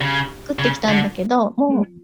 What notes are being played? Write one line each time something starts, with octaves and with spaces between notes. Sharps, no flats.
C#3
C#3
D3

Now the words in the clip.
作ってきたんだけど、もう、うん、い